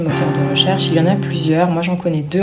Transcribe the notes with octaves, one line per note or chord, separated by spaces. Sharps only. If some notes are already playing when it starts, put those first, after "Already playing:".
C#3 F3 A#3 C#4 F4 G4